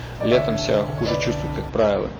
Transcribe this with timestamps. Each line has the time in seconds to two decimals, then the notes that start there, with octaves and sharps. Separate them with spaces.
0.20 D5
0.31 D2 C#5 E5
0.51 D3
0.69 D2
0.88 D2
0.97 C#5
1.06 D2 B4 D5
1.25 D3
1.43 D3